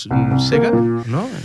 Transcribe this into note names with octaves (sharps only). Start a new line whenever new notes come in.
C2
C2
A#3
A#2